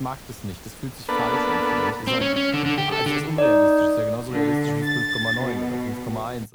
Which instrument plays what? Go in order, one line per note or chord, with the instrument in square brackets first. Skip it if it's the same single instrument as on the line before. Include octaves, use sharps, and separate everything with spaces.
[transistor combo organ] A#3 B3 D4 A4 B4
[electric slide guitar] C4
C#4
C#4
D3
D3
G4
A4
D3
[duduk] D#4 [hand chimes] D5
[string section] D3
A6
B2